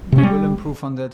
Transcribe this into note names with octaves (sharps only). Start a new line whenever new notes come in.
C3
C#4
G3